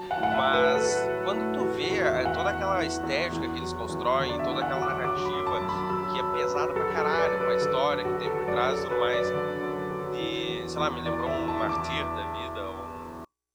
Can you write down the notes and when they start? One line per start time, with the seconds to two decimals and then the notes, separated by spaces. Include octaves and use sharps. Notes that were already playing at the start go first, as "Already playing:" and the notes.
Already playing: F#3 A5
0.11 F#5
0.17 A2
0.23 F#5
0.31 E5
0.46 A2
0.53 B4
0.75 F#3 A4
1.04 F#3
1.32 A2
1.60 E3 F#4
1.83 F#4
1.90 E2
2.04 E5
2.18 E2
2.25 F#5
2.46 E3
2.75 E3
3.03 E2
3.32 E2
3.61 F#3
3.89 E2
4.18 D3
4.29 D5
4.39 E5
4.47 E2
4.62 F#5
4.76 F#3
4.82 D6
5.04 F#3 D6
5.25 B5
5.33 F#2
5.47 A5
5.61 F#2
5.69 B5
5.90 F#3 E6
6.18 F#3
6.34 B4
6.47 F#2
6.55 F#4
6.76 F#2 A4
6.98 A4
7.05 F#3
7.13 B4
7.18 D5
7.33 F#2
7.40 B4
7.61 D3 A4
7.90 F#2
8.05 F#4
8.19 F#3
8.27 A4
8.47 F#2 D5
8.69 A4
8.76 F#3
8.91 B4
9.05 F#2
9.13 D5
9.33 D3
9.62 F#2
9.90 F#3
10.19 E3
10.48 E2
10.77 E2
11.05 E3 D5
11.26 E5
11.34 E3
11.48 A5
11.63 E2
11.69 D6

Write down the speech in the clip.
Mas quando tu vê é, toda aquela estética que eles constroem, toda aquela narrativa que é pesada pra caralho com a história que tem por trás e tudo mais, de, sei lá, me lembrou um Martyr da vida, ou um,